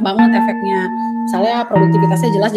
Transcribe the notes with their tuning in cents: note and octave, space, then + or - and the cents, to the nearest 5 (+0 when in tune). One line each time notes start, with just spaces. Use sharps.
A#3 -5 A5 +0
E3 +0 A#5 +0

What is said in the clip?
banget efeknya misalnya produktivitasnya jelas